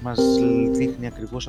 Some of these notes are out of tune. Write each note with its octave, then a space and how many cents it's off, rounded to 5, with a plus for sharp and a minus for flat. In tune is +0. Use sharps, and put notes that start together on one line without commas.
C4 +0 G4 +0 A#4 +0